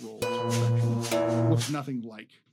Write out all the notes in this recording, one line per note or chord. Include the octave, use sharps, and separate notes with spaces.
A#2 B4
E2 E3